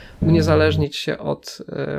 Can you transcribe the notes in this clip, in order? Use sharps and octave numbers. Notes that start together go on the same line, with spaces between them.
F#2 D#3 G#3